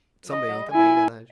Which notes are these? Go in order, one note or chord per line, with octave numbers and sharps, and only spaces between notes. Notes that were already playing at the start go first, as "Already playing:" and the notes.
D#5
E4 G#5